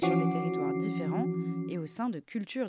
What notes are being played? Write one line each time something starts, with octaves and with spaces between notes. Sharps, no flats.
E3 F3 C#4 F#4 D6 C7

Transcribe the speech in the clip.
sur des territoires différents et au sein de cultures